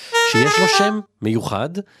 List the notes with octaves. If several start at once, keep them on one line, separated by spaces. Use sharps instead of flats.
A#4
A4
G#4
A4
G4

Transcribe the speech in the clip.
שיש לו שם מיוחד,